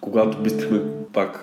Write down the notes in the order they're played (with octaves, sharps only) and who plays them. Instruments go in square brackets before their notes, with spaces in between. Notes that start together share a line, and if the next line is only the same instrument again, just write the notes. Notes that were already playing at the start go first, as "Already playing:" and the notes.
[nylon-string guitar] D3 A3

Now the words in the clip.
когато бистихме, пак